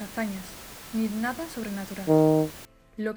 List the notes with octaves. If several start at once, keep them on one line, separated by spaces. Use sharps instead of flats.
D#3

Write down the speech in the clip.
hazañas, ni nada sobrenatural. Lo